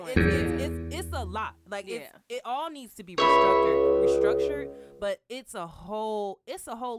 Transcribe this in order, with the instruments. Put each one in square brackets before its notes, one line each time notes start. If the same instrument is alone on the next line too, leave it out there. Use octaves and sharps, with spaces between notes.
[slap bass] E2
[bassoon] C#2 [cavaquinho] C#5 E5 B5